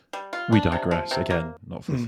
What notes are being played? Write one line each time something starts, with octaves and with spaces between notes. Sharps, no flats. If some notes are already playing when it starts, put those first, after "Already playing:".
G3
F4
D4
C3
F3
C3
A#3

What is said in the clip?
We digress again, not for the mm.